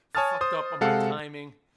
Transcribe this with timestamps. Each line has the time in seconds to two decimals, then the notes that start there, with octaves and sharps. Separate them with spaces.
0.15 C#5 G#5 A5 D#6 F6 A6
0.41 C5 D#6
0.81 C3 G#3 A4 F5 F#5